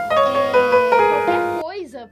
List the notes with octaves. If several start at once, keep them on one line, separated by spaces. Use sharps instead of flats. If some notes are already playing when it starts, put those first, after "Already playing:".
Already playing: F5
D#5
C#5
C#5
B4
B4
A#4
G#4
F4